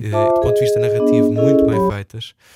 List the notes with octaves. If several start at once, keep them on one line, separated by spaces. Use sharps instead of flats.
F4 C5 E5 A5 D6
G#4 D#5
B3 D4 G#4 D#5
C#4 E4 G#4 A4 D#5
F#3 G4 C#5 B5